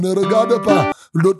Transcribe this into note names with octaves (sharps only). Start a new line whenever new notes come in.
G3
D4 G4